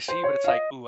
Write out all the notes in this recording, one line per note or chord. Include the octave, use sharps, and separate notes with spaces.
C5
C#5
F5
D#5